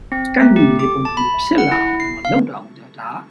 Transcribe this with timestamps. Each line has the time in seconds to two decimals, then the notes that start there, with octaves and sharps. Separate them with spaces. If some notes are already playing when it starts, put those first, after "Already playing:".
0.12 C4
0.41 A3
0.56 G4
0.79 D6
1.05 A5
1.17 B5
1.58 F#5
1.71 E4
2.00 C7
2.25 F5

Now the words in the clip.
ကိုက်ညီတဲ့ပုံစံမျိုးဖြစ်လာအောင်ကျွန်တော်လုပ်တာအောင်ဒါဒါ